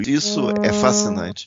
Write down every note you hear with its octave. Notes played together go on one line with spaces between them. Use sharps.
G#3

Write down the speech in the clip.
Isso é fascinante.